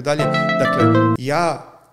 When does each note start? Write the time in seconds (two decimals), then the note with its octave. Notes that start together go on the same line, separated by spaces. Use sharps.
0.19 D3 F3 A3 C4 E5
0.34 E5
0.49 E5
0.65 D5
0.80 A2 E3 A#3 E5
0.95 C5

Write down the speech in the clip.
dalje. Dakle, ja